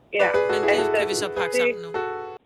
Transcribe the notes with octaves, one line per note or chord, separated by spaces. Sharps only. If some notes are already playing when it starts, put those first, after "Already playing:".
B4 D5
G#4 B4
F#4 A4
E4 G#4
F#4 A4
G#4 B4
F#4 A4